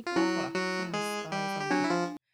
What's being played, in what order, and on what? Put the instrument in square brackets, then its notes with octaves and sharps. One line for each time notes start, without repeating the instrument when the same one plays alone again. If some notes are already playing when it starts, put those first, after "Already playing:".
[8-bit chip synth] F4
[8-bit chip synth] F#3 F#4 [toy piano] E4
[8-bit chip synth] F#3 F#4
G#3 G#4
G3 G4
G4
[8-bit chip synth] F#3 F#4 [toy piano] D4
[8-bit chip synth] E4
F3 F4